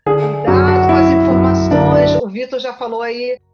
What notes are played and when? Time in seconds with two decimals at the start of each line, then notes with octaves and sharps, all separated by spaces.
0.06 D3 G#4
0.47 F#2 F#4
0.68 F#4
0.89 F#3 E4
1.30 F#2
1.71 D3 D4
1.92 D4